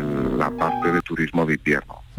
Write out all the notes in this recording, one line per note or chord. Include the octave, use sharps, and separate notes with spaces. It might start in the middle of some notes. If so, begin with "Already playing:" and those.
Already playing: B2 E5
A#3
G#5
B2 G5
D#6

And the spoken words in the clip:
la parte de turismo de invierno.